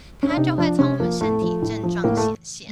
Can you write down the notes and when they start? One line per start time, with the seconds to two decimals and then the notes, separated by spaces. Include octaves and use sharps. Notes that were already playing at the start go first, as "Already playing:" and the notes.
0.23 C#4
0.30 D4
0.37 C3 D#4
0.58 F3 D4
0.79 C3 C#4
1.00 F3 A#3
1.21 A2 A3
1.42 F3
1.62 A2
1.83 F3
2.04 A2 A#3
2.17 A3